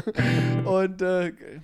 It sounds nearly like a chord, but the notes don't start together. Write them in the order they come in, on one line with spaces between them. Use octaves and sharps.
B2 G3 A#3 E3 D3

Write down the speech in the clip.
und äh,